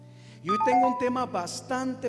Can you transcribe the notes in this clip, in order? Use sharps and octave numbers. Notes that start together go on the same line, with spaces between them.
D#6
A5
F#5
B5